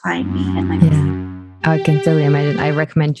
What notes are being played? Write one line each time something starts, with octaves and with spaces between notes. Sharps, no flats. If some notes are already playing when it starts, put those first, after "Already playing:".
F#2
G4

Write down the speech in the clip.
find me and my yeah. Music. I can totally imagine. I recommend